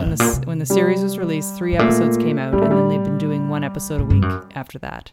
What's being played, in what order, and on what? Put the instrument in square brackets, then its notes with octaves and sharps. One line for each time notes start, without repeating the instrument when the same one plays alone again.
[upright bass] A2
A#2
C3
[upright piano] G3
[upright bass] A2
[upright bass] A#2 [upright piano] A3
[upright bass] A2 [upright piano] G3
[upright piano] A3
G3
[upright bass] A2
G2
F#2